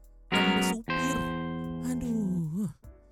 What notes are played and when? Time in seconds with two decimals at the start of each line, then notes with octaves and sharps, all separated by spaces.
0.32 F#3 G#3 B3 C#4 A#4
0.88 E2 C5